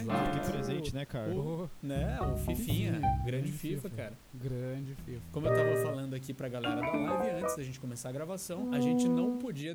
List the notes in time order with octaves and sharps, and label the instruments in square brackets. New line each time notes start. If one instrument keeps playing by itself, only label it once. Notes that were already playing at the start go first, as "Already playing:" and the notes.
[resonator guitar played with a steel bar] D3 D#4 F4 [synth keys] G3 A3 C#5
[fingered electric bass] C2 E3 G3
[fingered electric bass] G1 C#2 G2 [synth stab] F#4 D#5
[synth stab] B2
[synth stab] B1 [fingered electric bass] A2 E3 F3
[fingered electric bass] C2 G2 [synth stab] G5
[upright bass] E2
[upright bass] A#2 D3 [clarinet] G4 [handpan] A#4 D5 D#5
[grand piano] D4 F#5 C#6 F6 F7
E5 B5 C#7 D7
A3 D4 D7
C5 G#5 A5 D#6
C5 F#5
B4 D#5 D6
[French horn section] B3